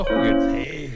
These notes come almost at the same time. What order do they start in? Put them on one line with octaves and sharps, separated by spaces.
C#5 C5 E4 A#3 C#4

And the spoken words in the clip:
a hooker. Sí.